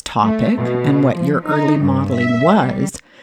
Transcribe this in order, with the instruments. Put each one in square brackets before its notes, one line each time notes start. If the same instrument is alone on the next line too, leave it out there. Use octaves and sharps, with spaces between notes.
[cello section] A3
B2
F3
D#4
G2
E5
G3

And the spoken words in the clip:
topic and what your early modeling was,